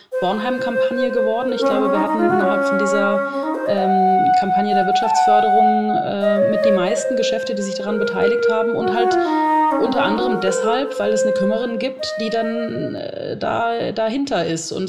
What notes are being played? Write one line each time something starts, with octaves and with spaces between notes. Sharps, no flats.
C5
A#4
C#4
C4
C#4
D#4
D#4
F4
F#4
C#4
C#4
D#4
C5
D#5
F#5
F#5
F#5
A5
F#5
D#5
C#5
D#5
C#5
D#5
C5
A#4
F#4
F#4
F4
D#4
C#4
C4
C#4
D#4
F#4
A#4
C5
A4
C5
C5
C5
D#5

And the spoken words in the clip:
Bornheim-Kampagne geworden. Ich glaube, wir hatten innerhalb von dieser ähm, Kampagne der Wirtschaftsförderung äh, mit die meisten Geschäfte, die sich daran beteiligt haben und halt unter anderem deshalb, weil es eine Kümmerin gibt, die dann äh, da dahinter ist und